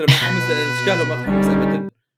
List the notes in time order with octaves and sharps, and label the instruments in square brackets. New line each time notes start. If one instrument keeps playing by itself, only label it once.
[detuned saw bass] B2 [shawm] B4
[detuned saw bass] A#1 [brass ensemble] D3 C#4 D#4 [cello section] G3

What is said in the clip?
أنا متحمس لأن أشكالهم ما اتحمس ابدا.